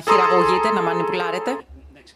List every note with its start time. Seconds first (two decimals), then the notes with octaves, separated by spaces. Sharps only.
0.07 G#4 A4 A#5 C6 D#6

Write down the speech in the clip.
χειραγωγείται, να μανιπουλάρεται.